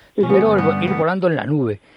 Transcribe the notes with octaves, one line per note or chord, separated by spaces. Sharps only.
C#4
G2 D3 G3 B3
B3
B3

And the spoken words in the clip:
Primero el ir volando en la nube,